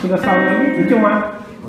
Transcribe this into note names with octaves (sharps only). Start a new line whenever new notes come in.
C4 D#4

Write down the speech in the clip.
sudah setahun lagi itu cuma